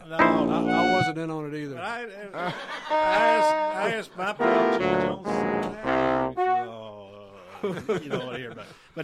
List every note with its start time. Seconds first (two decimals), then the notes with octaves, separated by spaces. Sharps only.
0.19 A#1 D#4 E4 C5
0.68 F#5
2.90 D#4
4.40 A3 B3 E4 F4 G4 A#4
4.79 D2 A#2 F#3
5.26 A#1 D#2 B2 F#3 G#3
5.84 C2 C3
6.37 F#4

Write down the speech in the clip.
Uh, no, no, I, I wasn't in on it either. I, I asked, I asked my pal Jimmy Jones. I said, "What happened here?" He said, "Oh, uh, you know what here." But, but